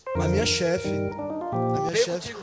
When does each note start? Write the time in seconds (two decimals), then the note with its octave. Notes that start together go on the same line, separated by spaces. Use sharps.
0.07 C5
0.15 F2 D3 F3 A#4
0.84 G2 D#3 G3
1.19 D4
1.30 D#4
1.41 F4
1.52 A#2 F3 G4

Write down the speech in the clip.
A minha chefe. A minha chefe.